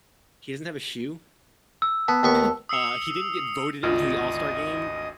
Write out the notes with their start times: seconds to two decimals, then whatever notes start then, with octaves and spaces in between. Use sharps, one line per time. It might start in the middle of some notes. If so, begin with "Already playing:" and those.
1.82 E6
2.08 B3 A5
2.23 D#2 B3 C#6
2.69 D#6 E6 C7 C#7 F7
3.83 G#1 D2 F4 D#5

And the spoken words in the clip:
he doesn't have a shoe. uh, he didn't get voted into the All Star game.